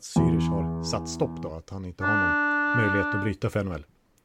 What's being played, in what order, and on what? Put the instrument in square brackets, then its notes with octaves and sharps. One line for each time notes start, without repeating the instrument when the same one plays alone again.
[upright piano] E2
[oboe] D4